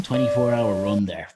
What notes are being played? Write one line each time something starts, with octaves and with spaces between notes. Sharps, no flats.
D5